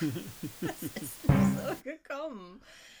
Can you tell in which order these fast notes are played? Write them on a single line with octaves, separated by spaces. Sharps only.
C#3 C4 G3